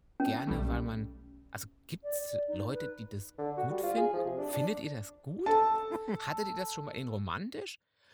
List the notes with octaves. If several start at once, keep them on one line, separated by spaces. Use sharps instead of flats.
C#4
B1 G3 A3
D5
D#4
B4
D3
F#4
G3
F4
G#4
F3
C3
D4
D4
A4 A5